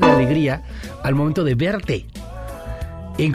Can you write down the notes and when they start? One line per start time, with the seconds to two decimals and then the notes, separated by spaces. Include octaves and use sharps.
0.02 C4 D#4 B4 D5 A5